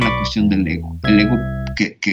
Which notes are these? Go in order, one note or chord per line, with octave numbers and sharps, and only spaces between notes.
B1 D5 B5 C#6 D6
E2
C2 E5 G#6